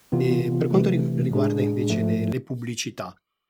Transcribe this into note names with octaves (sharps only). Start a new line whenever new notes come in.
C3 E3 B3 F4
C3 E3 A3
A2 G#3 D4 G#4
G#2 F3 A3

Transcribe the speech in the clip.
E per quanto riguarda invece le, le pubblicità,